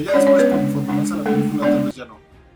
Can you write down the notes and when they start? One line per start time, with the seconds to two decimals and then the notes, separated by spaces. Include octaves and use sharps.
0.08 D5
0.14 G#3 C#4 D4 C#5
0.27 C#4 C#5
0.39 B3 B4
0.51 G#3 D4
0.88 G#3 D4
1.25 G#3 A3 D4 A4
1.62 G#3 B3 D4 D5